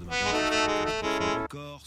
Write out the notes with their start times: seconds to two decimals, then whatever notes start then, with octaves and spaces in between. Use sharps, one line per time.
0.09 B3
0.25 G#3
0.32 A3 D#4 F#4 A4
0.50 A3
0.67 G#3
0.85 A3
1.02 G#3 C#4 E4 A4
1.20 G#3